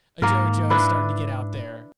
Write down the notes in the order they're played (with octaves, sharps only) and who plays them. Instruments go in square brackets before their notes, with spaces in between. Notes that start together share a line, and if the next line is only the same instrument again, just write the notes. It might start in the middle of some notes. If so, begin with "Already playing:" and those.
[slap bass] G#2 [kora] A#3 A#4
[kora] D4 E4 B4